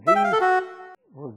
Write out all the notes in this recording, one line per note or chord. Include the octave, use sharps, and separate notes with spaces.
E5
G5
F5
A4
F#4